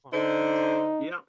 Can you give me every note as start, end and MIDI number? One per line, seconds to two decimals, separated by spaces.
0.13 0.90 50
0.13 1.09 63
0.13 0.90 72